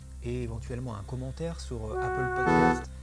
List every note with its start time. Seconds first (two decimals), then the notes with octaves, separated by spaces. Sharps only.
1.92 F#4
2.46 E2 B3 A4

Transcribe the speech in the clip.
et éventuellement un commentaire sur euh, Apple Podcast